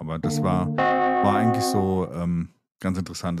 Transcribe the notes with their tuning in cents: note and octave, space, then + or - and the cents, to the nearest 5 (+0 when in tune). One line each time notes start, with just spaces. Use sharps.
D3 +15 A#3 -30
C4 +0 F#4 -20 D#5 +0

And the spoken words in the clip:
Aber das war, war eigentlich so ähm, ganz interessant.